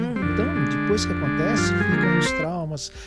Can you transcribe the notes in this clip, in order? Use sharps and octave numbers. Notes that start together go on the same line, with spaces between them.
C4
F2 D4
D3 G#3
F2
D3 G#3
G2 F3 F4
G#3 G#4
D3 F3 A#3
G#4
A#3 A#4
C4 C5